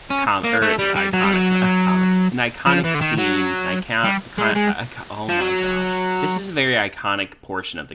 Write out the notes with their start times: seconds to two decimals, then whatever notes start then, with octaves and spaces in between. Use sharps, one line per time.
0.10 C#4
0.44 A#3
0.62 A3
0.79 G3
0.96 G3
1.13 F#3
1.24 G3
1.33 F#3
2.67 F3
2.84 E3
2.94 D3
3.01 D#3
3.18 F#3
4.04 G3
4.39 G#3
4.56 G#3
5.29 F3
5.41 F#3